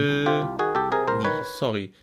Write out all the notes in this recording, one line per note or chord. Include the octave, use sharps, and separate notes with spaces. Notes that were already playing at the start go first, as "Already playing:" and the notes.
C2
C3 F4 G4
C2
D#3 F#4 G#4
C2 G4 A4
C3 G#4 A#4
C2 A#4 C5
D#3 B4 C#5